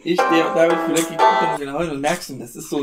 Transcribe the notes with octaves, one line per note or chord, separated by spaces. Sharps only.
G3 C4 G5
E3
A3 B3 G4 A4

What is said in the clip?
Ich, der David Fulecki, guck noch mal genauer hin und merkst schon, das ist so